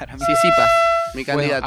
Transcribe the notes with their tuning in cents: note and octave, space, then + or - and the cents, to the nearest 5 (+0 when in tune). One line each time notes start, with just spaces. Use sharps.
E5 +30